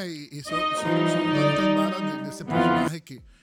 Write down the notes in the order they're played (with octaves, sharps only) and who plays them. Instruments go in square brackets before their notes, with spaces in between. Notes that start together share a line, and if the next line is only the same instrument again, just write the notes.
[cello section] D#4 [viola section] D#5
[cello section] E3 F3 G3 [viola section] D#4
[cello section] D3 D5
G3
[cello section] F2 E3 [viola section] B3 F4